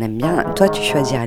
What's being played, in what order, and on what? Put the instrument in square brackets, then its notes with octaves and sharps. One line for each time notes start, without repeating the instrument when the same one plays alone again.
[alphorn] G#2 [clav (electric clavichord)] D#3
[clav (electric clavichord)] E3
D#3
C3